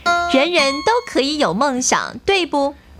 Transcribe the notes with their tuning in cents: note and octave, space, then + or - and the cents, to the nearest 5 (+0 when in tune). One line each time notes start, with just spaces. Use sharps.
F4 -15
C#6 -30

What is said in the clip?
人人都可以有梦想，对不？